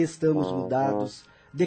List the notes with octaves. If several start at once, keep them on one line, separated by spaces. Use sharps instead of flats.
F#2
G#2